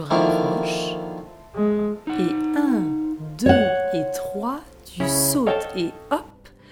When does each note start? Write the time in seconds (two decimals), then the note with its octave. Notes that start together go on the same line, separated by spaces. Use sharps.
0.11 D3 D#3 F3 A#3 E4
1.55 G#3
2.07 D#4 F#5
3.46 C#5 F#5
5.00 C#3 C#4 E4
5.47 A4 C#5 D#5 F5 G5 A5